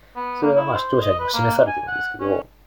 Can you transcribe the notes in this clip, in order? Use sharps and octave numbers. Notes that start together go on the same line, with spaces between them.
B3
A#3
E4
C5
D#5
B4
A#3
G#5
F#5
C#4